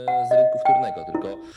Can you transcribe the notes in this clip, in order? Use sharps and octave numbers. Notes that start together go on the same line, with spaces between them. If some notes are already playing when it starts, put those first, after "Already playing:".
F#5
D#5
G5
E4